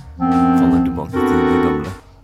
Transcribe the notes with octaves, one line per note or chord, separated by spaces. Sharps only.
F#2 F3 B3 C4
B3 C4 D4 F#4 A4 A#4